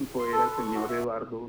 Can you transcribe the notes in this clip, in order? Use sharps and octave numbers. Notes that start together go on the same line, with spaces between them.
C6
A4
B4
C#6
F#4
E5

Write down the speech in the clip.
el poder al señor Eduardo,